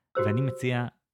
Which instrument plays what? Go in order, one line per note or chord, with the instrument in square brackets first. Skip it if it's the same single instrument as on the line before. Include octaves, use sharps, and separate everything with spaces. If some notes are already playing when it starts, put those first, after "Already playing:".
[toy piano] F#4 G4 C5 E6